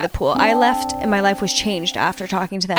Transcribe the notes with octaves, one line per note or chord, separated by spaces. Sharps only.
C4 D4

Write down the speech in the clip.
the pool. I left and my life was changed after talking to them.